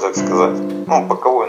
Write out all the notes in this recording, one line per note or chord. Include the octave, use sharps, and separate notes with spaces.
G3 D4 F4 B4 C5 E5
F#3